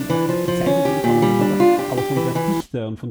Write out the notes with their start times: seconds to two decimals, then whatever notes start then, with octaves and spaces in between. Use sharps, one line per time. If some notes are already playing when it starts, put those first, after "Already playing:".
Already playing: D4
0.10 E3
0.29 F3
0.48 F3
0.66 C#4
0.85 G4
1.04 A#2
1.22 G3
1.41 D4
1.60 F4
1.79 G4
1.97 G4
2.16 E3
2.35 E3